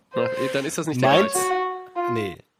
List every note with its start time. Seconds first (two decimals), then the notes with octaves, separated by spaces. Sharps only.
0.13 C5
1.05 C#5
1.35 F#4
1.96 F4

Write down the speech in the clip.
Mach, dann ist das nicht der gleiche. Mainz. Nee.